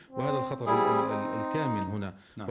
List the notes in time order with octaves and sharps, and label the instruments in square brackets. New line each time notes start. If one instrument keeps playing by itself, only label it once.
[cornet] C4
[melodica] G3 E4 G#4 [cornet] C4
[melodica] D#4